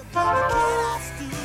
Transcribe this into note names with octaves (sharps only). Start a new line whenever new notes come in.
F4
A4
C5
D5
A#4